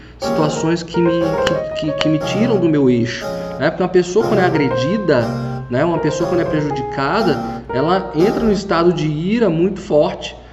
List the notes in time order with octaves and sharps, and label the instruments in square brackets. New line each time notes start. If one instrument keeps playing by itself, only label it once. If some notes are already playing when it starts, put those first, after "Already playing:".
[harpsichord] A#1 A#2 G#3 C#4 G4 [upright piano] C#5
[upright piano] C5
A#4
A#4
C5
[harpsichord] G2 D#3 G#3 [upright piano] C#5
[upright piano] A#4
C5
C#5
D#5
D#5
D#5
C#5
D#5
C#5
[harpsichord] C2 C3 F3 G#3 [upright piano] C#5
[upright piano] D#5
C#5
[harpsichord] F2 C#3 G#3 D#4
[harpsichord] C#2 C3 F3 G#3 C4 [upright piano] F4
[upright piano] G4
A#4
C5
[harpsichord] C3 G3 A#3
[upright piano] A#4
C5
[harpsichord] F2 C3 F3 [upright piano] C#5
[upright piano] C#5
C5
A#4
G#4
[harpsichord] C2 A#2 G3 C4
[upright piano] A#4
[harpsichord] D#2 D#3 G#3 C4 D#4 [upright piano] G4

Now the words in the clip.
situações que me, que, que, que me tiram do meu eixo. Né? Porque uma pessoa quando é agredida, né? uma pessoa quando é prejudicada, ela entra no estado de ira muito forte,